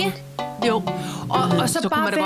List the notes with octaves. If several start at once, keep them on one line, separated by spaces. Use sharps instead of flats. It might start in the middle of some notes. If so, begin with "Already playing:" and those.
Already playing: C#3 F#3
B3 D4
G#3 C#4 F4
F#3
F3
D3 D4 F#4
D3
D3
B2
C#3 F4 G#4
B2 D4 F#4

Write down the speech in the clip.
tænke, jo, Og, Gud, og så, så kunne bare man da vent.